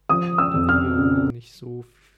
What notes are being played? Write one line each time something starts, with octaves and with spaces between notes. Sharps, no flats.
F3 D#6
E6
F2
F6
C#3